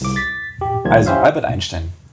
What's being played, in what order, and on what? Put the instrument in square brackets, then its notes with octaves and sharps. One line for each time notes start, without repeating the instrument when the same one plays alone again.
[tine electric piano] C2 D6
A6 B6
G4
C2 A#2 D#3 F3 F4 G#6
C#4 E4 G4 C5 E5 F5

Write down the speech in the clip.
Also, Albert Einstein.